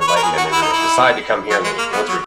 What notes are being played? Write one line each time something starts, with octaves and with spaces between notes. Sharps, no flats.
C#5
B4
A#4
G#4
F#4
E4
D#4
E4
F#3
G#3
A#3
B3
F#3